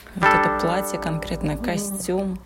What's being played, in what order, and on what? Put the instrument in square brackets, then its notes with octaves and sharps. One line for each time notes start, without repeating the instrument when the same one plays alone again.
[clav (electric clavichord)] G3 D4 A4